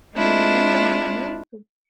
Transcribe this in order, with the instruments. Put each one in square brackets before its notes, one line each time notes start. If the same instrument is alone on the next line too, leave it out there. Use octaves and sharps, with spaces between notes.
[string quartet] G#3 C4 D4 E4 F4